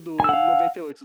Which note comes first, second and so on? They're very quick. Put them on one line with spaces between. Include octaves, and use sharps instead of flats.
G#5 E6 F#5 F5